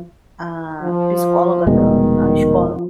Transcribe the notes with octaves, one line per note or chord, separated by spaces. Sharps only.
F3
F1 B2 D#3 G#3